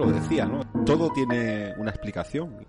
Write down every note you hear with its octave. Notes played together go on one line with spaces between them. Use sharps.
D#2 G#2 D#3
C#2 A2 A#3
B5
D#5 A6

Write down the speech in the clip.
lo decía, ¿no? Todo tiene una explicación